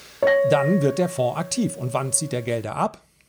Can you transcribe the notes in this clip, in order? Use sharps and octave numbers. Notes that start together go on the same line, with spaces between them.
C#5 A#6